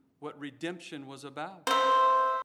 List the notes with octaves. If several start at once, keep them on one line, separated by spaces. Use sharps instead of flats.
C5 E5